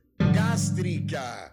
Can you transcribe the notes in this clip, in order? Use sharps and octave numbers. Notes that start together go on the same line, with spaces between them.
G#2 D3 F3 G3